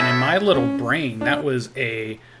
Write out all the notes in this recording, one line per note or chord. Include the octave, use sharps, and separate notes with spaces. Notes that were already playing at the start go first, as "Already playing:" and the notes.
Already playing: B3 E4 A4 C#5 E5
C#4
D4